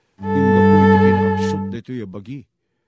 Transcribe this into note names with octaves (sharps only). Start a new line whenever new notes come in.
G2 A4